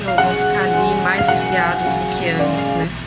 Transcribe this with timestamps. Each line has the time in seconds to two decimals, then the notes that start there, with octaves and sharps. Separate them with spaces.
0.08 F5
0.18 G#2 G#3 C#4 F#4 F#5
0.73 G#2 G#3 C#4 F#4
1.18 F5
1.28 F#2 C#3 F#3 F#5
1.84 F#2 C#3 F#3
2.39 F#2 C#3 G#3 D5
2.58 F5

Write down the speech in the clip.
Ou vão ficar ali mais viciados do que antes, né?